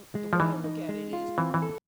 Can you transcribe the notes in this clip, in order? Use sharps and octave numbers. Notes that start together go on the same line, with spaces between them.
G#3
F3
E3 D#4
D#4
G#3
F4
E3 C4
E3
A4